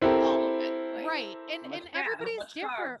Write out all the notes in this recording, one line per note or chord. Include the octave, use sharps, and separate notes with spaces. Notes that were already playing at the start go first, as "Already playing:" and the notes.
C4 E4 G4 A4 A#4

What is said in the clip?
all of it, like right. And and everybody's different.